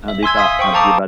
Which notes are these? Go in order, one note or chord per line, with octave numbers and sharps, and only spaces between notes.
E5
G#5 C6 E6 G#6
F5 C6 D#6 B6
C5 G5 C#6
A4 F5 A5 A#5 D6 D#6